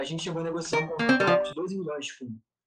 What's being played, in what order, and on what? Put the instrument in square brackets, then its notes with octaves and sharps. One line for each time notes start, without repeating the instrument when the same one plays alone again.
[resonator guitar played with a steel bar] A#4
A#3
C4
G3
F3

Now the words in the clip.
A gente chegou a negociar um contrato de 12 milhões com,